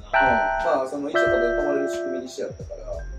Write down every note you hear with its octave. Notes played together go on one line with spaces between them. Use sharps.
E5 G5 A5 A#5 F#6
F4 D5 E5 G6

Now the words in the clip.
うん、まあ、その一応ただ泊まれる仕組みにしてやったから、